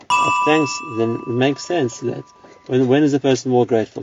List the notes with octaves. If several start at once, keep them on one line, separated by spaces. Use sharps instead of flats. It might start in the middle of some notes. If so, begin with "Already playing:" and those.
B5 D6 E7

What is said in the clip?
of thanks, then it makes sense that when, when is a person more grateful?